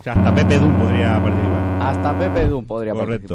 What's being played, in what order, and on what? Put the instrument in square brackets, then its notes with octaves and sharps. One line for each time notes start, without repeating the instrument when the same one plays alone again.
[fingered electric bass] F#2 A2